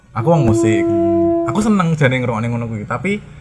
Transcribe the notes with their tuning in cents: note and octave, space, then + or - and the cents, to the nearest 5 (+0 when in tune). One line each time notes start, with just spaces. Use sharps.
E4 +35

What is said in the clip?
aku wong musik. Aku seneng jane ngrungokne ngono kuwi tapi